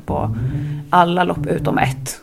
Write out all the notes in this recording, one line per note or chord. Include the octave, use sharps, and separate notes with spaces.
G2
A2
A#2
C3
D3
D3
D3
C3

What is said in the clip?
på alla lopp utom ett.